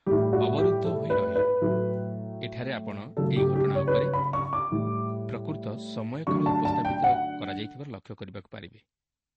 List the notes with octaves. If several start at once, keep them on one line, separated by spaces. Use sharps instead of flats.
A2 G3 G4
F#4
G4
A4
B4
B4
A2 F#3 A3
C#3 F#3 A3 A4
G4
G4
C#5
B4
C#5
B5
C#6
D6
A2 G3
D3 F#3 A3 C#6
A5
A5
G5
F#5